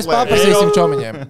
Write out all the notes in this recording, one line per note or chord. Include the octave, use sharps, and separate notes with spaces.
G#4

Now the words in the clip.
mēs atlēti. paprasīsim čomiņiem.